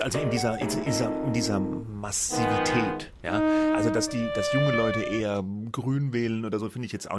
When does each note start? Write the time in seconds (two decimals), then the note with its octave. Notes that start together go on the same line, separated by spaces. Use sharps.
0.14 F#4 G#4 A#4 D5 D#5 C6
0.37 F#5
0.61 A3 D#4 E4 G4 G#4 C#5
0.86 C4 D#4 F4 A4 A#4 D#5
2.32 D#3 F3 G#3 B3
3.29 D#4
4.14 D5